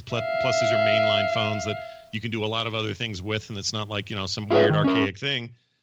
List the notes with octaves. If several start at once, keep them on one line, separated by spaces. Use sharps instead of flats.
E5 F5
E4 F4 G#4 A#4 B4 E5
D#3
C#4 A#4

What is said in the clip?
Plus, plus, these are mainline phones that you can do a lot of other things with, and it's not like you know some weird archaic thing.